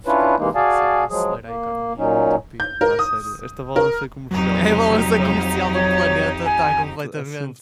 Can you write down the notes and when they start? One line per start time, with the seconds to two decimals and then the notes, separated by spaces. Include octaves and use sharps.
0.07 C#4 D4 E4 F4 B4 C#5
0.38 C3 E3 G#3 A#3 D#4
0.55 F#4 G#4 D5 F5 G#5 A5
1.10 F3 F#3 G#3 G#4
1.45 A#3
1.98 A#2 F#3 C#4 D#4
2.60 G6
2.81 A#4
2.99 D#6
3.76 A#4
4.31 F2 F#3 D#4 G4
5.74 C#5
6.46 G#5